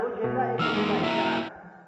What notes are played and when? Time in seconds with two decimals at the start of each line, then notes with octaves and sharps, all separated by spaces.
0.24 B2
0.59 E3 A#3 D#4 E6 F6
0.75 G#3
1.03 A#3 E4 F#4 E5